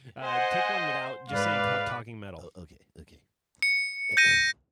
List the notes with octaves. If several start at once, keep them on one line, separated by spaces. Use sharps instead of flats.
C5 D#5 F#5 G#5
G#2 B4 D5 F5
C#7
G6 A#6 D#7